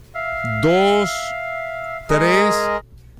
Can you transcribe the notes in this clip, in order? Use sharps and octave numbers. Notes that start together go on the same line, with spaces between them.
E5 F5
G#3 G#4 A#4 D#5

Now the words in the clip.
dos, tres,